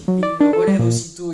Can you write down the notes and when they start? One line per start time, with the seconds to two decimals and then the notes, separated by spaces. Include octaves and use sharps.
0.08 F#3
0.23 D5
0.41 D4
0.53 A4
0.67 G3
0.79 A#2